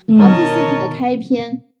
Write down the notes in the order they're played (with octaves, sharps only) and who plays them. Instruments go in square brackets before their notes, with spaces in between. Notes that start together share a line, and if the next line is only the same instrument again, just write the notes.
[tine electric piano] B2 D#3 [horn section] A#4 C#5 [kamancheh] D#5 A5